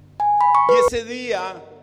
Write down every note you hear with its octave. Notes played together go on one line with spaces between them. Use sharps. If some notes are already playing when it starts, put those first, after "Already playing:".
G#5
B5
C#6
B4